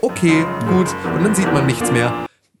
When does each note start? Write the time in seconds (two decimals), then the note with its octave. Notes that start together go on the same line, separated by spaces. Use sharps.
0.09 F#2
0.28 C#3 F3 G#3 C#4
0.47 F#2
0.66 C#3 F3 G#3 C#4
0.85 F#1
1.04 E2 C3 E3
1.23 F#1
1.42 E2 C3 E3
1.61 A#2
1.80 F3 A#3 D4 F4
1.98 A#2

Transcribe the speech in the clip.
Okay, gut. Und dann sieht man nichts mehr.